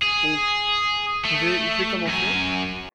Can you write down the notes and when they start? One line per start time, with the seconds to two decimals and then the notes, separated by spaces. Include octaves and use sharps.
0.02 G#4
1.25 A3
2.07 F#2 G#5